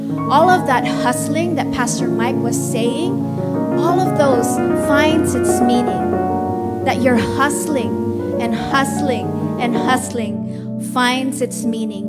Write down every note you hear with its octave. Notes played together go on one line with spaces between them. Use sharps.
D#3
C#6
A#3
C#6
D#3 B5
A#3 G#5
F#5
D#3 D#5
A#3 D#5
D#3
A#3
D#3
A#3
D#3
F#3 F4
A#3
C#3
C#3
F#3
A#3
C#3
C#3
F#3
A#3 D#4
C#3 F4
C#3 F#4
G#3 G#4
B3
F#4
B2
B2 F4
D#4
G#3
D#4
B3 F4
B2 F4
B2
F4
G#3
F#4
B3 F#4
B2 G#4
F#4
B2 F4
F#3 F#4
A#3
A#2
A#2
F#3
A#3
A#2 A#4
A#2
F#3
A#3
A#2
A#2
F#3 B4
A#3 C#5
F5
D#3
F#5
D#3 G#5
F#3
F#5
A#3
D#3 G#4
D#3
F#3
A#3 F#4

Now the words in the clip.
all of that hustling that Pastor Mike was saying, all of those finds its meaning. That you're hustling and hustling and hustling finds its meaning.